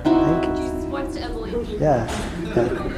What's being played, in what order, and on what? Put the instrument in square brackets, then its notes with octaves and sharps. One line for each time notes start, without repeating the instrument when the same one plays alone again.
[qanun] C4 D#4 E4 F#4